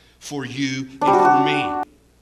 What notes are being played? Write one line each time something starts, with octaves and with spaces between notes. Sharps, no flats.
D4
G3
F#4
D4
F#4